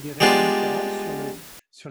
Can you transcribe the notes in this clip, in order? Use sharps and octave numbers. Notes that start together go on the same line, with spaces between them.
G3 G#3 B3 D4 F4